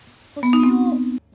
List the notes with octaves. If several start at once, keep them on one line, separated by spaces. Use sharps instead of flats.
B3
D#4
C4